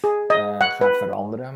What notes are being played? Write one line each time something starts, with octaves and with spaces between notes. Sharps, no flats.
G#4
D#5
F#5
B4